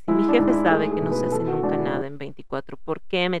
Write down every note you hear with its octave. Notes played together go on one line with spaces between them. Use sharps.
G#3 E4
D4
G#2
E4
A3 G#4
G#4
B2
B4
E3 A4
F#4
G#3 D4
E4